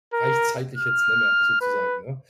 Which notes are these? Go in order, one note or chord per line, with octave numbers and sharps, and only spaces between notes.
A#4
F6
B4